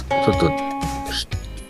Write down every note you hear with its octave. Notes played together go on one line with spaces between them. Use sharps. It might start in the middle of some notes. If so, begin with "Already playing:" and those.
C#4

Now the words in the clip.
ちょっとひ